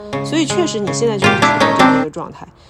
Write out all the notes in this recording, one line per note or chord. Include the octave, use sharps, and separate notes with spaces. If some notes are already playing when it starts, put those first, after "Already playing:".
Already playing: G#3
C#3
G#3
C#3
A#2 F4 G4
D4 E4
A3 C#4 D#4
C4 D4